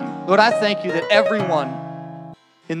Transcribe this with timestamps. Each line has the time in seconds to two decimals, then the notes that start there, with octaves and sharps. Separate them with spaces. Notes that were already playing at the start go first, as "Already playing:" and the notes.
Already playing: D#3 F#3 A#3 C#4
0.51 D#5
0.89 A#4
1.02 B4
1.14 C#5
1.26 D#5
1.39 C#3 E3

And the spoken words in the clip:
you. Lord, I thank you that everyone in